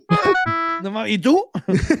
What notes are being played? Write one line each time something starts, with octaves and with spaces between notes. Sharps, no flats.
G#4
F#4
F#5
E4